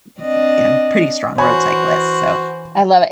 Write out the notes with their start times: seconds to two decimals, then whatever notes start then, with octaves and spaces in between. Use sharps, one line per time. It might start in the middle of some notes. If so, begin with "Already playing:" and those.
0.20 C4 D4 D#5
1.38 E3 F#4 C5 C#5 G#5 B5